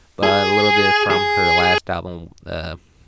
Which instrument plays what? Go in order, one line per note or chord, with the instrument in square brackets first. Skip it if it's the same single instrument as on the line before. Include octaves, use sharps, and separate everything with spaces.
[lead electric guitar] G#4
G#4